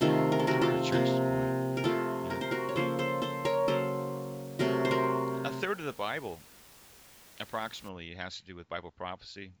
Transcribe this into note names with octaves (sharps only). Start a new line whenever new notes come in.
C3 D#3 A3 F4 A4
A#4
A4
F#4 A#4
F4 A4
C3 F3 A#3
A#4
C3 F3 A3 F4 A4
A#4
C5
F#4 A#4
C#5
C#3 F3 A#3 A4 C5
A4 C5
A4 C5
A#4 C#5
C#3 F#3 A#3 A4 C5
C3 F#3 A3 F#4 A#4
C5
F#4 A#4